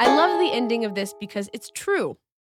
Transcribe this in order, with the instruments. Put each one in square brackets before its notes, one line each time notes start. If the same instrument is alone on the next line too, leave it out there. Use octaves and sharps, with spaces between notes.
[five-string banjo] E4 G#4 A4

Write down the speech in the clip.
I love the ending of this because it's true.